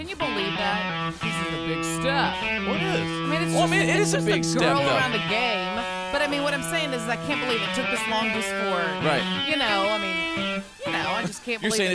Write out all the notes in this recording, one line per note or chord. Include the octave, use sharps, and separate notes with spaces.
D3
E3
F#3
F#3
E3
E3
F#3
A3
G3
E3
C#3
D3
E3
F#3
E3
D3
E3
F#3
G3
A3
B3
A3
G3
F#3
E3
F#3
C#4
C#4
E4
E4
G3
E3
F#3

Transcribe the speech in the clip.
Can you believe that? This is a big step. well, it is. I mean, it's Well, I mean, it it's is a just big girl step, around the game. But I mean, what I'm saying is, I can't believe it took this long just for Right. You know, I mean, you know, I just can't You're believe saying it.